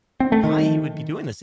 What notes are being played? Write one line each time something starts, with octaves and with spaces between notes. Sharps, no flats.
C4
A3
D#3